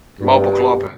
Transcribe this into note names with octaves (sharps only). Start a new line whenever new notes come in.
G2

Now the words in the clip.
Malo poklope.